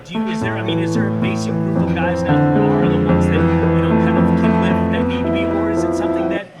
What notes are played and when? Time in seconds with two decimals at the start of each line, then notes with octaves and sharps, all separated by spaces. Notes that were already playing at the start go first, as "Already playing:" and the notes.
0.15 A3
0.41 A2
0.68 E3
0.95 A2
1.22 A2
1.49 E3
1.76 F2
2.02 C4
2.29 D3
2.56 G#3
2.83 F2
3.09 F2
3.36 E3
3.63 E3
3.90 A3
4.16 F2
4.44 A3
4.70 F2
4.97 B3
5.24 E4
5.51 E4
5.77 F3
6.04 E4